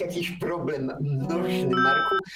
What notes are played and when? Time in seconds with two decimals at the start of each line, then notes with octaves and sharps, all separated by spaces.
1.20 F#3 B3
1.73 E6 G6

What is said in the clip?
jakiś problem nośny, Marku,